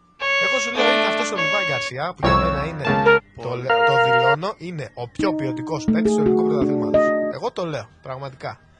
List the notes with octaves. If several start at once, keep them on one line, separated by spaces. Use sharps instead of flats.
C#5
A3 D4
C#5
C2 F2 F3 C4 C#5 E6
C#2 C#3 A#3 A5
A#4
A#4 F5
D#4
A3
G#4
F#4
D4
D#5